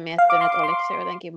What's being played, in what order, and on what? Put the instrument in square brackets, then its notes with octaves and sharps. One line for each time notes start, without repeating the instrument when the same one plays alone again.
[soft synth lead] F5
D6
C6
D6
C6